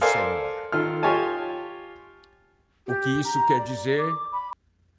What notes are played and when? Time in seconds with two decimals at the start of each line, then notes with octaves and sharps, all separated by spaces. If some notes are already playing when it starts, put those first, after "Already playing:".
0.01 A4 A#4 C5 D5 F5 G#5
0.72 D#3 F4 A4 F6
1.03 F4 G4 C#5 D#5 G#5 A5
2.86 G4
3.24 A#5
3.58 D5
3.98 D6
4.32 B5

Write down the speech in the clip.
Senhor. O que isso quer dizer?